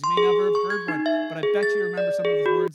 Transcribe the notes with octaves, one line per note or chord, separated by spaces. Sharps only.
C6
G#4
C#6
G#6
D#4
E5
G#4
A6
D5
G#4
F#4